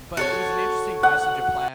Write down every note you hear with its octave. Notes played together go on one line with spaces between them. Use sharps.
F#4 A4 C#5
F#5